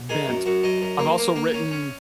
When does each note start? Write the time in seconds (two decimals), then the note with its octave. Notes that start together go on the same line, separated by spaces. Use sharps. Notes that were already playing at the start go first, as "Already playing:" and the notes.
0.09 D#3 G#4
0.28 F#2
0.46 F#2 F#4
0.63 F#2 D#5
0.82 F#2
0.99 A#3
1.18 A#3
1.36 A#3
1.54 C#4
1.71 C#4